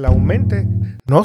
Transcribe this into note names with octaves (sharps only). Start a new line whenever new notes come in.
F#2 A2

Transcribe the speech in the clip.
le aumente no